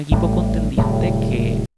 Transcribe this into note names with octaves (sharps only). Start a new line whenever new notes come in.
A1 A2 G3
D1 A2 C3 G3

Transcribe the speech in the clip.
equipo contendiente que